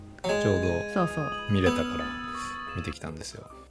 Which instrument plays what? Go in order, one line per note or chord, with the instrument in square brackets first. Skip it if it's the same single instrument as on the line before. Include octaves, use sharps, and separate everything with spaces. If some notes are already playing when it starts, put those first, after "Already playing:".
[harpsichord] F#3
[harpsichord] G#3 [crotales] G#6
[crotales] D#7
D#6
F#7
[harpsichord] B3 [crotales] E6
[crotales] A6
C#6
E7